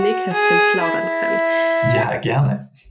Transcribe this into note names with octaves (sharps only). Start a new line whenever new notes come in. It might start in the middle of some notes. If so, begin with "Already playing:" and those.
Already playing: F#4
G#4
E4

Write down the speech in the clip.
Nähkästchen plaudern können. Ja, gerne.